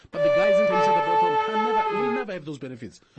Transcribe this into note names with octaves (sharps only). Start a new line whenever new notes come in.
D5
A4
A4
G#4